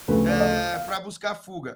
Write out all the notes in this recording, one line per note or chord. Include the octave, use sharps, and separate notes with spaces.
D2 C#3 F3 A3 B4
D5
D#5
F5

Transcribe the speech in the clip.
é, para buscar a fuga.